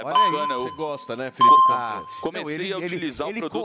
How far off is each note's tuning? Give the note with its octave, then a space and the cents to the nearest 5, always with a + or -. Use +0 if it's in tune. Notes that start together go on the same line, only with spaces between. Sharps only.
C6 -45
C6 +5